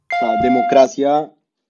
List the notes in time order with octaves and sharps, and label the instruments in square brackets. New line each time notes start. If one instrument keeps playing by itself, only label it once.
[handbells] F5 C7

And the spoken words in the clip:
O sea, democracia